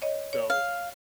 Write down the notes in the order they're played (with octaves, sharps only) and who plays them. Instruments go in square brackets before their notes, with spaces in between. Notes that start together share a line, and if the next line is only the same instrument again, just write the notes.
[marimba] C#5 D#5
C#5
[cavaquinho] F5